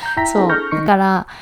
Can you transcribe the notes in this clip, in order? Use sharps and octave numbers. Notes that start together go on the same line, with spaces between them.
A#5 G6
E4 E5 G5 A#5 B6
C4 D4 E4 G#4 A4
C#6 F6 G6 A#6
D#3 D#4 C#6 C#7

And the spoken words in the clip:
そう。だから、